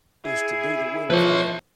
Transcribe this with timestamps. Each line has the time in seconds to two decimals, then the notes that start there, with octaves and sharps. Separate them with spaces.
0.25 E4 G#4
1.10 F3 B4 C#5